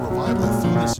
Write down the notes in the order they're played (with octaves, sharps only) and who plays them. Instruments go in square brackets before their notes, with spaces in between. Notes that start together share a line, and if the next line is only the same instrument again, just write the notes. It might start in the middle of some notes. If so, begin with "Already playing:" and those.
Already playing: [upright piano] B1
F#3
[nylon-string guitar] A#3
G3
[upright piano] A#2 [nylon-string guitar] G#3
[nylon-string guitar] F3
[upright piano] A#2